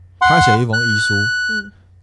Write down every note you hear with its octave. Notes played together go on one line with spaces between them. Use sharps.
F#5 C6
F#6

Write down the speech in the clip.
他写一封遗书。嗯，